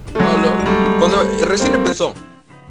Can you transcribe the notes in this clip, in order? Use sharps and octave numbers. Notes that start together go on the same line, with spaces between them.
A3
F#3 G#3
G3 A3
A#3 C4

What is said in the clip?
No, lo- lo- cuando recién empezó.